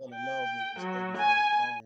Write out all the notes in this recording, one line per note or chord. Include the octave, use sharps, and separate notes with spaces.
G5
F#3
G#5